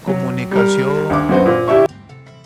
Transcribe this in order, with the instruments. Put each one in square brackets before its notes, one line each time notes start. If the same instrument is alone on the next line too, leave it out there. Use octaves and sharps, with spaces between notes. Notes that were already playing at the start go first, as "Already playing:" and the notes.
[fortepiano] F#3
G3 A#4
D2 D6
F#2 B3 F#4 C5
A#2 C5
E4 G4 D5 E5 C#6